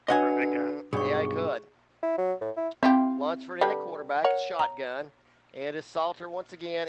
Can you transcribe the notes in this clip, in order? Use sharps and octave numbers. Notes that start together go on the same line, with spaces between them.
D4 F#4 B4 D#5 F#5 G#5
B1 G2 G#4 C#6
E4
F#3
A2
E4
C4 E4 F4 G4
D3 G3 B4
A#4 C#5 F#5
A#5